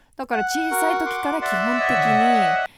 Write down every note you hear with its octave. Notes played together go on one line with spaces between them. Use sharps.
F#5
F#4 A#4
C6 D6
D5 E5 F#5 C6
C#5 D#5 F#5